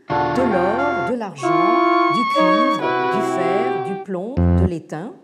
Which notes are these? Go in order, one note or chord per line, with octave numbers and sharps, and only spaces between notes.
E1 D3 D4 F4 F#4 F#5
F2 C3
G5
F5
E4 F4 C#6
D#4 C#5
C3 E4 F#4 B4
G4
F2